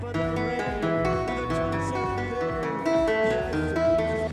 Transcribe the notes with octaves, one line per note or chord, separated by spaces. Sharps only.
E3
B3
G#3
E3
F#4
B3
E3
C#3
F#4
B3
E3
C#3
E4
A3
F#3
D#3
E4
A3